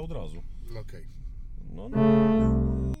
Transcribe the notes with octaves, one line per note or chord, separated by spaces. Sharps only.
C#3 A3
C2